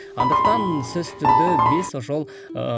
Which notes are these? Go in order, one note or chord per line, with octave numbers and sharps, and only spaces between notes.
B5
C6
B5
A5
B5
A5
C6
B5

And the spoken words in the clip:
Андыктан сөзсүз түрдө биз ошол